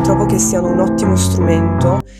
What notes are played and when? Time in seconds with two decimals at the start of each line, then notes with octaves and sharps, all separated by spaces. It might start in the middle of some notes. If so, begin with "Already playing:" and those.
Already playing: C2 C3 E3
0.27 A2
0.65 E3 A3 C4
1.03 F#2
1.40 E3 A3 E4
1.78 C3